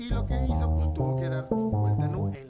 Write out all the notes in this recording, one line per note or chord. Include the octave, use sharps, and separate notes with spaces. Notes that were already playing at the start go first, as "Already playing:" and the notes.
G1
C2
D#2
C3
A3
G#2
D3
G2